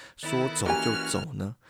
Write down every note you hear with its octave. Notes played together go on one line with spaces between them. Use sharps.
D#3 B3 E4 A4
E3 A#3 C#4 F#4 G4 G#5 F6